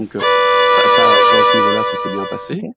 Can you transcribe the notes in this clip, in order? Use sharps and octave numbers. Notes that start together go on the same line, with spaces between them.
B4 D5